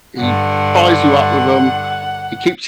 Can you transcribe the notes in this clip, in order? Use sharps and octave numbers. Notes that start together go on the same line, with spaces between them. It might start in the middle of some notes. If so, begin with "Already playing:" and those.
G2 D3 F#5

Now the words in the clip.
He fires you up with them. He keeps